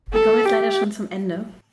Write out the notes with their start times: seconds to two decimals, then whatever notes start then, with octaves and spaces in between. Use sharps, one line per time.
0.13 A4
0.45 G4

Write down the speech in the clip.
Wir kommen jetzt leider schon zum Ende.